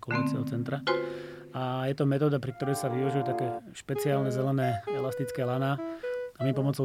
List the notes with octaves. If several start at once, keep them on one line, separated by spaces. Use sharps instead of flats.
D3 A3 B3 C4
F4 F#4 B4 C5 G#5 C6
F5
G4
D3
A#3
D3
F4
G#4
G#4
G#3
F5
G#4
B4
E4
B4
E5
G#3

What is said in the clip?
školiaceho centra. A je to metóda, pri ktorej sa využijú také špeciálne zelené elastické lana, a my pomocou